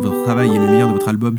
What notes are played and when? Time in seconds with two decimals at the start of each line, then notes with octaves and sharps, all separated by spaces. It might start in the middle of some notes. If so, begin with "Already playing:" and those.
Already playing: B3
0.10 G4
0.39 D4 G4
0.48 A4
0.57 G4
0.68 G4